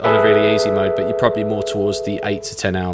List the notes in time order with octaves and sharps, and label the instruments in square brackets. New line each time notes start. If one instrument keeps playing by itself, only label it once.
[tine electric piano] G#4 A4 B4 E5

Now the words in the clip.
on a really easy mode, but you're probably more towards the eight to ten hour